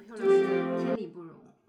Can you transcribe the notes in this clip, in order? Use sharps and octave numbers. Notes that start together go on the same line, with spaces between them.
F3 A3 C4 G4